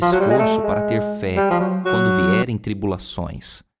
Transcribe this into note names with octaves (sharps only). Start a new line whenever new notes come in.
F3
F#3
G3
G#3
A3
G#3
G3
F3
F#3
F#3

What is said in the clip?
esforço para ter fé quando vierem tribulações.